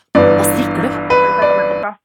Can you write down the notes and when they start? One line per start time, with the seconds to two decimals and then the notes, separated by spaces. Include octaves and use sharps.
0.15 G1 G2 E3 B3 D5
1.10 B4
1.42 D5